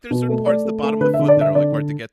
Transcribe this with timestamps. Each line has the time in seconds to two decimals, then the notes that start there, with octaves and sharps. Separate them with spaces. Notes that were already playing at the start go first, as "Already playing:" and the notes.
0.11 B2
0.29 A3
0.46 A3 D5
0.65 A3
0.83 A3
1.01 D3 B4
1.14 E5
1.19 D3
1.28 D5
1.37 D3 E5
1.55 D3 D5
1.72 D3